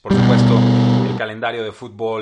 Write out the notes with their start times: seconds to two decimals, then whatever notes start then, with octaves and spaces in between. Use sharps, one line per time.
0.11 B2 G3